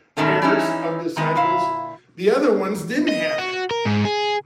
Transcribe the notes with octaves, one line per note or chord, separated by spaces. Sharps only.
G#2 B2 D#3 A3 C#4
E3 F3 C#4 D#4 E4
C3 D#3 G#3 B3
A#2 D3 E4 F5
D#5
F#4
A#4
G#2
G#4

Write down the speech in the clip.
pairs of disciples, the other ones didn't have him.